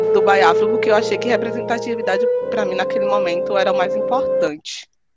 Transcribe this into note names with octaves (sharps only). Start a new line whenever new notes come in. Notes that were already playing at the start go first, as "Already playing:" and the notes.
Already playing: A#2 F3 G#3 A4
A#4
A#4
B4
F2 D3 G3 C5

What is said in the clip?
do Bayer Afro, porque eu achei que representatividade, para mim, naquele momento, era o mais importante.